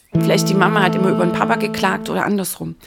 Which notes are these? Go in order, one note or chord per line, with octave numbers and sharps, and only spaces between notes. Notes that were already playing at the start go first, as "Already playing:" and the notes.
E3 A3